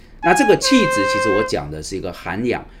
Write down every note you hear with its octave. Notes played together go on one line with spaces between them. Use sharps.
G#5
C5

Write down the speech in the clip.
那这个气质，其实我讲的是一个涵养，